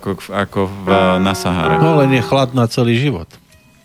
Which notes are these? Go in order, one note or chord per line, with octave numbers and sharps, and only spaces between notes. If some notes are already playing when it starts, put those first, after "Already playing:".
F#3 F5
E3 G4 F6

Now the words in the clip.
ako, ako v, na Sahare. No len je chladná celý život.